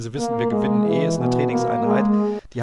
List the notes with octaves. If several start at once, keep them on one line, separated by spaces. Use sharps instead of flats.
A#3
G#3
E3
B2
A#3
G#3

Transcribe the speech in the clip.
sie wissen, wir gewinnen eh, ist eine Trainingseinheit. Die